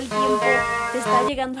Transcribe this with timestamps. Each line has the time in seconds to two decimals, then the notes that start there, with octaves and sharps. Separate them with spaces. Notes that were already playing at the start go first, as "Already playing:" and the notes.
0.11 G#3
0.42 A#3
1.06 G#3